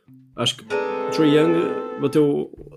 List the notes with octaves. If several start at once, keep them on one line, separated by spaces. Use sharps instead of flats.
G#3 C4 D4 D#4 A4 B4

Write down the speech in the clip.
acho que o Trae Young bateu,